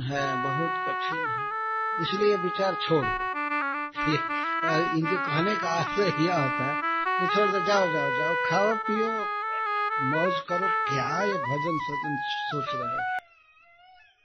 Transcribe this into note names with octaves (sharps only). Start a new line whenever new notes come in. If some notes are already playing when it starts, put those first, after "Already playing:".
F#4
B4
A4
G#4
A4
G#4
F#4
F#4
D4
D4
C#4
D4
D4
E4
D4
E4
E4
F#4
D4
C#4
D4
E4
F#4
D4
D4
E4
F#4
G#4
G#4
B4
A4
A4
G#4
A4
G#4
A4
G#4
A4
B4
C#5
A4
A4
G#4
A4
B4
C#5
B5
B5
C#6
B5
B5
G#5
E5
D5
E5
F#5